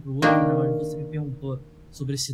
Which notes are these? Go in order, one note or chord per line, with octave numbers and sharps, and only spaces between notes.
D#3 A#3 D4